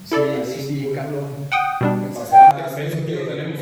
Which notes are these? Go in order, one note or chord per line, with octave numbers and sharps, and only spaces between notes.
E4 A4 D5
F#5 G5 D#6
B2 G3 D4
G5